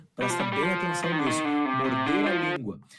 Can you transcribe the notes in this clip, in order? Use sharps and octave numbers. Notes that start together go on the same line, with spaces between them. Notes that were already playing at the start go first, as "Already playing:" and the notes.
G3
F3
G3
G3
F3
F3
D#3
D3
D#3
D3
C3
C3
D3
F3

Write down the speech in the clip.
Presta bem atenção nisso. Morder a língua.